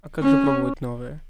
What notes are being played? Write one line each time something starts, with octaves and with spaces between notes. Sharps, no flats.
C#4